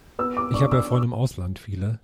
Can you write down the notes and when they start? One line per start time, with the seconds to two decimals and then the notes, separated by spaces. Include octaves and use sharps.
0.19 B3 E6
0.37 D6
0.54 D4 C#6
0.72 E6